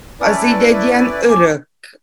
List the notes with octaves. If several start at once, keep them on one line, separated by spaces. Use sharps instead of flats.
C#4 E4 A4 B4 C#5 D5 D#6
D5 G#5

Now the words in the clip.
az így egy ilyen örök,